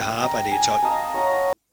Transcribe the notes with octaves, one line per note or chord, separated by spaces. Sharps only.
G5
A#5
G#5
D#5 F5 A5 A#5
C#5 F#5 A#5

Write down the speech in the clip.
har arbejdet i 12.